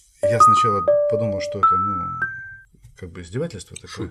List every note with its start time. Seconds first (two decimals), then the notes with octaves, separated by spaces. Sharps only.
0.23 D5
0.40 D#6
0.57 D#6
0.88 D5
1.63 E6
2.22 G6